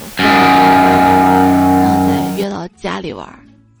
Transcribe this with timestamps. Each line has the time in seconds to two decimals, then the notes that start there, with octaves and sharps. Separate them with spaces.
0.19 F#2 D#3